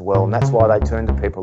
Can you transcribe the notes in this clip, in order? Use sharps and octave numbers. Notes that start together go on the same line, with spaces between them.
A2
C#3
G#2
D2
C#2